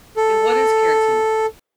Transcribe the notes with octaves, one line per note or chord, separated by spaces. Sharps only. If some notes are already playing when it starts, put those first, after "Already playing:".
A4